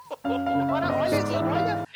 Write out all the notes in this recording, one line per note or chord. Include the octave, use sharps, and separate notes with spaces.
F#2 F5
F5
C#3
E5
G1
D#5
G#2 D5
E5
E3
F5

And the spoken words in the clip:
Agora, olha, as, olha,